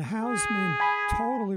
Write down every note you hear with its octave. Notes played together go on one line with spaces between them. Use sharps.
G#4
G#5 B5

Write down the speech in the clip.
Haussmann totally